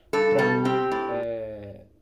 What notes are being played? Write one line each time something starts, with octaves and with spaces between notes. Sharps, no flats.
G2 A4
G3 A4
C4 G4
A2